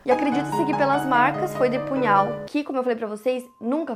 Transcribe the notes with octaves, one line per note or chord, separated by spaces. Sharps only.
D#4 G#5
D3 F#5
G#3 A#5
D3 G#5
D#4 F#5
D3 F5
G#3 D#5
D3 D#5
D#4 D5
D3 B4
G#3 D5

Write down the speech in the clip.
E acredita-se que pelas marcas foi de punhal, que, como eu falei para vocês, nunca